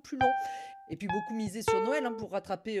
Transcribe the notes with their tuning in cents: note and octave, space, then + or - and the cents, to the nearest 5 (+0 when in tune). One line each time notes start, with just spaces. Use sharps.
G5 +5
G#5 +35
A4 +30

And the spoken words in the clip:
plus long. Et puis beaucoup misé sur Noël hein, pour rattraper